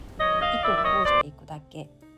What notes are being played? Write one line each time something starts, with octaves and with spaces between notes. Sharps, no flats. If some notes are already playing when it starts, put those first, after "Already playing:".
G2 C#5 D#5
D#5 F5
D#3 F#3 D5 E5
E5
C#5 D#5
B2 C5 D5